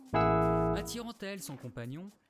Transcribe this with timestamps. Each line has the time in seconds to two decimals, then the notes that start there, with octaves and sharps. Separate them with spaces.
0.13 A1 A#3 E4 G#4 F#5 E6